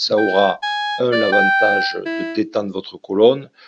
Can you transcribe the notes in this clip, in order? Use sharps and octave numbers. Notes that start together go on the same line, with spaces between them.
G5
G#5
D5
G5
E4